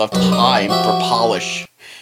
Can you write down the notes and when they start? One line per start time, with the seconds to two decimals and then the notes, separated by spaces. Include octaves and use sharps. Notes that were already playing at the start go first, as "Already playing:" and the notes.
0.12 C2 F#2 D#3 B4
0.32 D4 D#4 D#6
0.69 F3 F#4 G4 E5